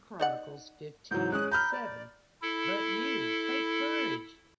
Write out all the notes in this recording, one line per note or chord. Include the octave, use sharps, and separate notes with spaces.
D#4 D5 F#5
G#2 E3 F#3 G6
G#3 C#4 D#6 F#6
A#5 B5 F6 G6
D5
E4 A4